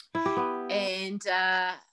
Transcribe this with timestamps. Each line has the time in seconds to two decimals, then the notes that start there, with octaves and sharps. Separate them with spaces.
0.15 E4
0.26 G4
0.37 B3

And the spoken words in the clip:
And uh,